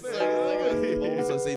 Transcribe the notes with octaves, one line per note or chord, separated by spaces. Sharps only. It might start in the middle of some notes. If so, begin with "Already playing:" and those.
D#4 F#4 B4 D#5 G#5
A#3 D#4 G#4 B4
G#4 B4 F#5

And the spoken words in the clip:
ça, c'est bon, ça, c'est